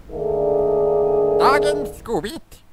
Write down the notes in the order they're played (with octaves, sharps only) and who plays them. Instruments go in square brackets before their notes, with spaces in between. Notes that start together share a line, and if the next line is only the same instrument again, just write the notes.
[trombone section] D3 D#3 A3 A#3 D4 G#4